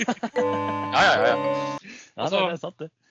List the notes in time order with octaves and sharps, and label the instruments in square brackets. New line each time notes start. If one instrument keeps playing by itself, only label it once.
[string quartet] G#2 G#3 D4 [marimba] B4
[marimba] B4
[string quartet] C#3 G#3 D4 [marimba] C#5
[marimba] C#5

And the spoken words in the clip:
ja, ja, ja. ja. Altså, det er sant, det.